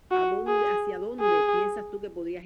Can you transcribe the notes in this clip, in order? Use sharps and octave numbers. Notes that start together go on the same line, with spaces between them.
F#4
G#4
G#4